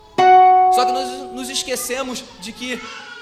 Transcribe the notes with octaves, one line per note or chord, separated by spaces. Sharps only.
F#4 F#5